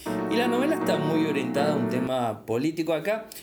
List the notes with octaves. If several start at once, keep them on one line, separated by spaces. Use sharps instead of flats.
A#2 F#3 A3 D#4
F#4
D#4
F#4
D#4
F#4
A#2 F#3 A3 D#4
F#4
D#4
A#2 F#3 A3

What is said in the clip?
Y la novela está muy orientada a un tema político acá,